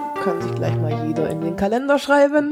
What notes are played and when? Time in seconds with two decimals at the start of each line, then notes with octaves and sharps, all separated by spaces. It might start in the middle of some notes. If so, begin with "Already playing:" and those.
Already playing: D4
0.16 G4
0.40 A#2
0.67 A#2
0.91 A#3
1.16 G3
1.42 G3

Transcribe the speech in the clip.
Kann sich gleich mal jeder in den Kalender schreiben.